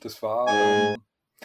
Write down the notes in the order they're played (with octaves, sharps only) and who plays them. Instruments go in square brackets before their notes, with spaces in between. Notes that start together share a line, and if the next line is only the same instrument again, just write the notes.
[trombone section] G#2 [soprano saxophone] G#5